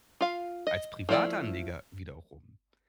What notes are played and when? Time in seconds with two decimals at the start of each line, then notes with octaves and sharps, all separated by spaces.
0.21 F4 F5
0.67 D#5
1.09 F3 A3 E4 G#4 D5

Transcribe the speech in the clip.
Als Privatanleger wiederum,